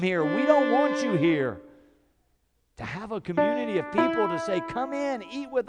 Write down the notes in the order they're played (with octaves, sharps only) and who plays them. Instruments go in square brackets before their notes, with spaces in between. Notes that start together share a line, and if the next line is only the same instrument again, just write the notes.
[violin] D4 C5
[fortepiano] D4
E4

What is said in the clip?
here. We don't want you here. To have a community of people to say, Come in, eat with